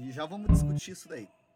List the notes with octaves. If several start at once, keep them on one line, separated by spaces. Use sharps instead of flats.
D3